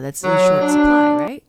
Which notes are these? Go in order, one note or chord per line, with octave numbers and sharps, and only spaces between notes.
F#3
D4